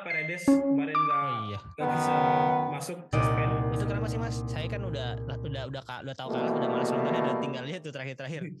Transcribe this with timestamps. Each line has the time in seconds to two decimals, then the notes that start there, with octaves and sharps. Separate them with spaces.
0.10 C7
0.48 C#4
0.95 D6
1.11 D6
1.81 F#2 D#3 B3
3.12 C2 A#2 D#4 D#5 F#5 D6
6.27 B2 E3 G3 A3 A#3